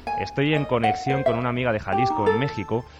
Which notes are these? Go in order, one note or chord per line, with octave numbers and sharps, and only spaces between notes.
G#5
D#5
F#5
C5
E5
G4
D#4
A4